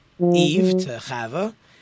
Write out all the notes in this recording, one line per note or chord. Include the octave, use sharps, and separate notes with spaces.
F3
F#3